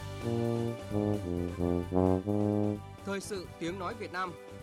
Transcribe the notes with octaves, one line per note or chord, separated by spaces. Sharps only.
A#2
G#2
F2
F2
F#2
G#2